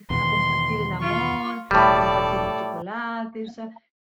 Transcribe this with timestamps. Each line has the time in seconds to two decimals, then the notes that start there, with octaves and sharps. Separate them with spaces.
0.10 E2 B2 D#3 C6
1.00 F4 C#6
1.71 E1 A2 G3 A4 D5